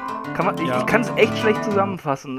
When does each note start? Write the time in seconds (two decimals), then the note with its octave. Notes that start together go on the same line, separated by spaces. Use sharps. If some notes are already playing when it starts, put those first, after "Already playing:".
Already playing: C4 G4 B4
0.08 A3
0.24 D3
0.41 F2
0.57 C4
0.73 A3
0.90 D3
1.06 F2
1.22 A2 D5
1.32 E5
1.39 B3 B4 D5
1.55 E3
1.71 A2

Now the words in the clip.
Kann man, ja. Ich, ich kann es echt schlecht zusammenfassen.